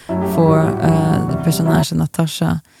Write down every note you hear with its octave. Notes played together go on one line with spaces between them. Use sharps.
F#2 F#3 A3 E4
G4
E4
A2 G3 F#4
G4
F#4
E2 D3 F#3 F#4
E2 C3 G3
F#3 A3 E4